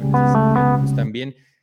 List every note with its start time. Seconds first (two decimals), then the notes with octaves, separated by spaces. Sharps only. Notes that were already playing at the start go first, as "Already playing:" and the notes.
Already playing: C#2 C#3 G3
0.14 B3
0.35 A3
0.56 B3